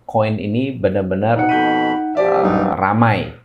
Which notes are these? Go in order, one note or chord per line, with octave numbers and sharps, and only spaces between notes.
D#4 F#5
F2 B2 B5 G6 D#7
F3 G4 D5 E5
F#2 G3 D4 D#4 B4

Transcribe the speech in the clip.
koin ini benar-benar eh, ramai